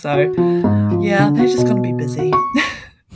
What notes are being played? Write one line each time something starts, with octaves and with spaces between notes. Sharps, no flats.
F#4
F3
G#2
F3
D3
F#4
B2
F#4
C#6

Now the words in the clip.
So, yeah, they're just going to be busy.